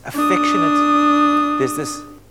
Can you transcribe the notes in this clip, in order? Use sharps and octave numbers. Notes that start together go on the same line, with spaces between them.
D4 D#6